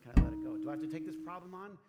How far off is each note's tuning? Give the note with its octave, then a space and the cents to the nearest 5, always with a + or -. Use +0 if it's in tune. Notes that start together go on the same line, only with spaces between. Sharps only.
D#4 +20